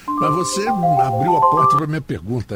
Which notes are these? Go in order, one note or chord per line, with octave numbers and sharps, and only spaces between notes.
D4 C6
D6
G4 C5 C6
D4
G4 C5
G4 G5
C5 F5
G4 G5
C5
G4 A5
C5 C6
G4 D6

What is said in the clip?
Mas você abriu a porta para minha pergunta.